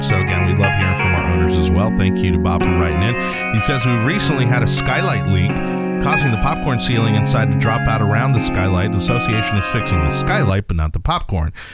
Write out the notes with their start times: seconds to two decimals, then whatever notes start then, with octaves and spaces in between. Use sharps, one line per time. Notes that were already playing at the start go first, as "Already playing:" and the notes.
Already playing: C#3 G#3 C#4
0.10 F#4
0.28 F4 G#4
0.63 F5 G#5
0.81 G#4 C5
0.99 F#4 A#4
1.17 F#3 A#3 C#4 F#4
2.61 F#3 C4 D#4 F#4
2.85 F4
3.09 C5 D#5
3.33 D#5 F#5
3.57 D#5 F#5
3.81 C5 D#5
4.05 C#3 F#3 C#4
4.77 C#5 F5
5.49 F#3 C4 D#4
6.13 G#5
6.21 D#5 F#5
6.93 C#3 G#3 C4
7.65 F5 G#5
8.36 F3 C4 D#4
9.08 D#5 F#5
9.33 C#5 F5
9.57 C5 D#5
9.80 C#3 F#3 C4 D#4 C5 D#5